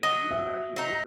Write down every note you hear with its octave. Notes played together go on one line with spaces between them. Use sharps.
F#3 D#5
E5
F#3 D#4